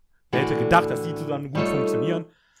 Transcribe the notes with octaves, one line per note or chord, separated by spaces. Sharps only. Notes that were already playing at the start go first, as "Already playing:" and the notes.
A2 D3 E3 A3 F#4 D5
G3 A3 D#4 F4 A4 C#5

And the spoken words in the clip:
Wer hätte gedacht, dass die zusammen gut funktionieren?